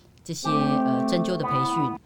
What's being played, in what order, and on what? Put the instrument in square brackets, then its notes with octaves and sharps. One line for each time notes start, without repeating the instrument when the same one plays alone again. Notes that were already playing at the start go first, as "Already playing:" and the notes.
[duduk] A3 [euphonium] C4 [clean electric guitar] G4
[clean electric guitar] B3 [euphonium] E4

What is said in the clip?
这些呃针灸的培训。